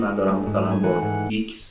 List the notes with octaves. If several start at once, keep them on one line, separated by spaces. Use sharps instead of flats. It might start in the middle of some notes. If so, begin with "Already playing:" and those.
Already playing: C#5 D#5 F#5
G#3
A3
G#2
A3
G#5
E3 F#5
G#2 F#5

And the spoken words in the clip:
من دارم مثلا با X